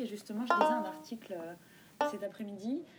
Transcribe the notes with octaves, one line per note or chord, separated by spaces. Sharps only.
F4
D#4
D4